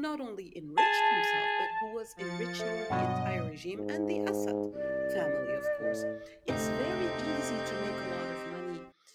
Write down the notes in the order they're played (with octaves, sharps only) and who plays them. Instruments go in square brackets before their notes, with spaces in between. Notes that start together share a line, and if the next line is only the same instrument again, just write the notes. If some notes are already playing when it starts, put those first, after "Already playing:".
[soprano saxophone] G#4 [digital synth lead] A5
[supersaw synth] F3 A6 C#7
[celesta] A4 E5
[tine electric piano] G2 B2 F#3 [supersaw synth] D#5 [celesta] F#5
[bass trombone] G#2
[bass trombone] C2 [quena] D5
[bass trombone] A2
[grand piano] F1 D2 [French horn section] A3 [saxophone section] C4 G4 [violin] D#4 G6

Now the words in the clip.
not only enriched himself, but who was enriching the entire regime and the Assad family, of course. It's very easy to make a lot of money